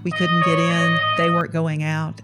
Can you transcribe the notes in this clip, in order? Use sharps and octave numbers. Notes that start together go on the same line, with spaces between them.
D#5
C#5
D#5
D#5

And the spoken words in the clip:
We couldn't get in. They weren't going out.